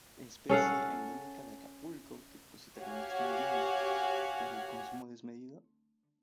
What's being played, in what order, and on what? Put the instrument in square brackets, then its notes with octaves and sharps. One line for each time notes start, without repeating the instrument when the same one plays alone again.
[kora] C#4 A4 F5 F#5
[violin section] F#4 G4 C#5 F5 F#5 G#5